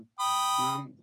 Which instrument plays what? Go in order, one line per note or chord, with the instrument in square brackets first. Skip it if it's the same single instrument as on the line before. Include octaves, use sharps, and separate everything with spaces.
[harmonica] G5 B5 D#6